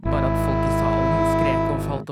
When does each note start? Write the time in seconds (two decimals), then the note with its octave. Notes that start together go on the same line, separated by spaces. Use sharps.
0.05 G#1 E4